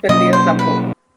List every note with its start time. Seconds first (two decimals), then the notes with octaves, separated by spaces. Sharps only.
0.09 B2 F#3 A#3 C#4 D#5
0.33 C5
0.59 B4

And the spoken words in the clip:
perdido tampoco.